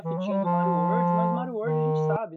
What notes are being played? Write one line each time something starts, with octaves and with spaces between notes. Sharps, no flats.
E3
F#3
G#3
G3
F3
D#3